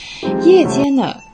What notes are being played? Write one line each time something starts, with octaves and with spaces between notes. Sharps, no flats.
F3 G#3 C4 D#4 G4
C3 F3 A3 C#4 F#4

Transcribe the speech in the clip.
夜间呢